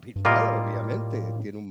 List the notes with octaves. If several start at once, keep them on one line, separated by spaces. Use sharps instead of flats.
G2
A2 G3 A#3 F4 A#4 D#5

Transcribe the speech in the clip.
pintada, obviamente, tiene un